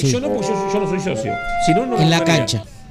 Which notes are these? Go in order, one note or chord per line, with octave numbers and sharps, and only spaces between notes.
G#2
G3
A2
F5
F#4
E4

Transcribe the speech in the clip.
Sí. Yo no, porque yo, yo no soy socio. Si no, no lo En la cancha.